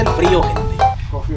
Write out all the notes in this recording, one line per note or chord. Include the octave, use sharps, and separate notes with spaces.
F#3 A4 B4
D4 G#4
G#4
A4
C5 G5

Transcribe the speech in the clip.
el frío, gente. Coffee,